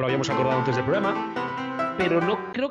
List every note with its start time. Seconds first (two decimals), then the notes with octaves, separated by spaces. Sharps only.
0.09 E3 B3 B4
0.30 A3 C4 C5
0.51 C3 B3 B4
0.72 C4 G4
0.94 E3
1.03 G4
1.15 A3 A4
1.36 C3 B3 B4
1.48 B4
1.57 C4 C5
1.79 E3 E4 E5
2.00 G3 F#4 F#5
2.21 F#2 G4 G5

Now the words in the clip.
lo habíamos acordado antes del programa, pero no creo